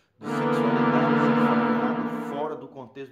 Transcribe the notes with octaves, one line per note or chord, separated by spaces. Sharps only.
D3 E3 A#3 B3